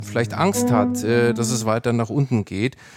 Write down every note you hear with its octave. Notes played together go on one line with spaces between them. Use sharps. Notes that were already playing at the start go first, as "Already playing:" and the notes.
Already playing: G#2
B3
A3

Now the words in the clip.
vielleicht Angst hat, äh, dass es weiter nach unten geht.